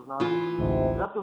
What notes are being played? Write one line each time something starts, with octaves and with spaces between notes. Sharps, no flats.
E3 F4
A1 D2 G#2 C3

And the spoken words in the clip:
znanje. Zato